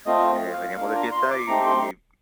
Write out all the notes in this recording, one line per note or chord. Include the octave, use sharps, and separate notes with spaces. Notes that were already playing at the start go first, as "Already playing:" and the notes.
A3 C4 F4 D#5
F5
A#3 D4 F4 F5
A#5
C6
D6
A3 C4 D#4 G4 A#5
C6